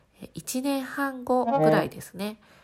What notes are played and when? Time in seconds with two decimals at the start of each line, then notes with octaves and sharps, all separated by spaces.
1.46 A#3
1.51 C#4
1.56 D#3